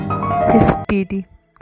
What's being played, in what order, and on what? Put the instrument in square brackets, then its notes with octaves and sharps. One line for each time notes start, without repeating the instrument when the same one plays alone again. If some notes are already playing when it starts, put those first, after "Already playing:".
Already playing: [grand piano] G#1 G2 D#3
[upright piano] D#6
C#6
F5
D#5
G5